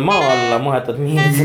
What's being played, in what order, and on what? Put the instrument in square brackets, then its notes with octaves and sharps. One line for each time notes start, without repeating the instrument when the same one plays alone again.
[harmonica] G#4
F4
F#4
G4